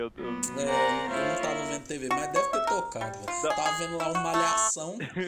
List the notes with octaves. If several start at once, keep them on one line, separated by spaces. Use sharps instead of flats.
F#3 B3
A#4 C5 D5 F#5 G#5 A#5
A3 E4 F4 C5 C#5 F5
A#3 E4 A#4
F#4
C#5
E5
A#4
G3
F4
G#4
G#4
E4
F#4
A3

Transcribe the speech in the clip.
Eu, eu, não... É, eu, não, eu não tava vendo TV, mas deve ter tocado. Tava vendo lá uma malhação.